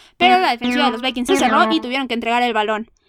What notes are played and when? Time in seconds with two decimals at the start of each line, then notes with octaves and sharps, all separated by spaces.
0.22 B3
0.64 B3
1.29 C#4
1.39 B3
1.47 A3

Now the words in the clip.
pero la defensiva de los Vikings se cerró y tuvieron que entregar el balón.